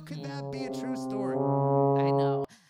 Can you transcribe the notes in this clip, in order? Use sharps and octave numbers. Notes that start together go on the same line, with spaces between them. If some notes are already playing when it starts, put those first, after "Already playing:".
C#3
C3
C#3